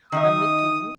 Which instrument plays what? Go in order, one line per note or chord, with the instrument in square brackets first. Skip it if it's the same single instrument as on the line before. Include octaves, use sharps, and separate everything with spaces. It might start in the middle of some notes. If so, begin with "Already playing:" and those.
[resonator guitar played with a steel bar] D#3 D#4 E5 [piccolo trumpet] D#6